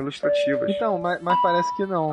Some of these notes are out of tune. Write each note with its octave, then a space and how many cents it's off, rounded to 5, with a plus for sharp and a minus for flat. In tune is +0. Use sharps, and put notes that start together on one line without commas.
D5 -20
B5 -10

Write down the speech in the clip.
ilustrativas. Então, mas, mas parece que não.